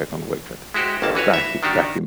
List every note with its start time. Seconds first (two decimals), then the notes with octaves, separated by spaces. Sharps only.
0.74 G#3 E4 F#4 G4 C5
1.02 G1 D#2 A#3 A5
1.15 E3 F#4 B4 C#5
1.34 E5
1.63 D#3 D4 F#4 G4